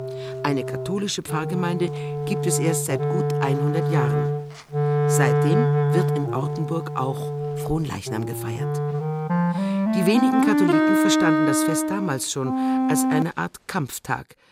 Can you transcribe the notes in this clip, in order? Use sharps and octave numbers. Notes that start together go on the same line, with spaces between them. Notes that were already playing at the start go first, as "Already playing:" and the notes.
Already playing: C3
D3
D#3
D3
C3
D3
D3
A#2
C3
D3
C3
A#2
D3
D3
D#3
F3
F3
G3
A3
C4
C4
D4
F4
D#4
C4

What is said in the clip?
Eine katholische Pfarrgemeinde gibt es erst seit gut 100 Jahren. Seitdem wird in Ortenburg auch Fronleichnam gefeiert. Die wenigen Katholiken verstanden das Fest damals schon als eine Art Kampftag,